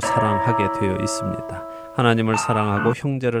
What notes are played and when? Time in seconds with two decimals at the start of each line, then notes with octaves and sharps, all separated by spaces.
0.03 E4 C#5 D5 A#5
2.34 A5 D#6 F6
2.77 D3 F3 A3 F#6